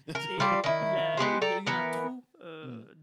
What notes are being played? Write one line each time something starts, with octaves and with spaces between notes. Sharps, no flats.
A#4
G3 F4 D5
D#3 E4
G#3 B3 G4 C5
A4 D5 G5 A#5
E3 B3 A#4